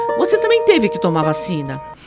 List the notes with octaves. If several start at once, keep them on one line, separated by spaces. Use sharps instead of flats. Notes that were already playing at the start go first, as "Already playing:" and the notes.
Already playing: A#4
D5
D#5
D#5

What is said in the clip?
você também teve que tomar vacina?